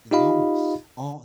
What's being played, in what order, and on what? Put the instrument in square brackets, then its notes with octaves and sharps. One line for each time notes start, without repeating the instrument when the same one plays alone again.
[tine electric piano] D#4 F4 G4 D#5 F5 B5